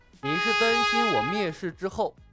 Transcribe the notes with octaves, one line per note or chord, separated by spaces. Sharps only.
G#4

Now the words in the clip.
你是担心我灭世之后